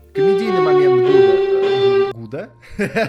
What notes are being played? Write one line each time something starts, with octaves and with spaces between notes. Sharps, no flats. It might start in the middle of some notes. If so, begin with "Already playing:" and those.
G4
F#4
G4
G4